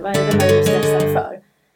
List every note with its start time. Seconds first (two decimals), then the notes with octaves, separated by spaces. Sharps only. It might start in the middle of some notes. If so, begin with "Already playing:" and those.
0.14 D3 D5 E5
0.31 G2
0.40 C#5 D#5
0.49 D3
0.66 G#3 C#5 D#5
0.83 D3
1.00 G2